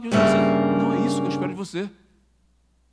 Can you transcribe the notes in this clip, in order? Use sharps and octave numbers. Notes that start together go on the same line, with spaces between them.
G2 C#3 A#3 E5